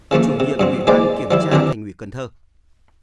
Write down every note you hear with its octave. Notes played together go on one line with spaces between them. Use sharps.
C#3 F3 A3 A#3
C3
G2 F#3 C4
E3 G#3 A#3 C5 D5
F3 G3 E4
C3 E3 F#3 C4 D4 A#4